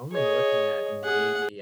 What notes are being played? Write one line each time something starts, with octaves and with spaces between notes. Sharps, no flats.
G#4 C#5 D#5
G#4 F#5